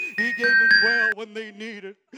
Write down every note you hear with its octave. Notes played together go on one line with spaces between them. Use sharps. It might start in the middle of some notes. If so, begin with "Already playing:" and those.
Already playing: D#7
A#6
G6
G#6